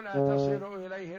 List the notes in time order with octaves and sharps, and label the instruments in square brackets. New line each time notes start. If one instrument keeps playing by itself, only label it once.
[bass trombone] C#3